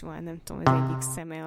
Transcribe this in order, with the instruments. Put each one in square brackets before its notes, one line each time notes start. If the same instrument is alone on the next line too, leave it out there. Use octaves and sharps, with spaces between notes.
[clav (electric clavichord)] C3